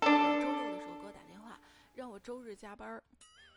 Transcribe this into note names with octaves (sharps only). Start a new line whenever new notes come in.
D4 A4